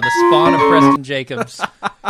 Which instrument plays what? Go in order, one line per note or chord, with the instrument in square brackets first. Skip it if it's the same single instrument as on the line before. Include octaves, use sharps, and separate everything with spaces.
[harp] A#5 G#6 B6
[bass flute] F4
[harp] C#4 D5 A#5
[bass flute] A4 [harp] C6 C#6
[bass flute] C#3 [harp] C#6